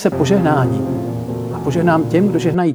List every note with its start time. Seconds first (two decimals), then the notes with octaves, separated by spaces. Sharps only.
0.12 F2 C3
0.35 C#3 F3
0.58 F2
0.82 C#3 F3
0.95 A2
1.04 E2 A#2
1.28 A#2 C#3 F#3 A3 C4
1.51 E2 B2
1.74 A2 C#3 F#3 A3 C4
1.97 A#2 D3
2.20 B2 F#3 A#3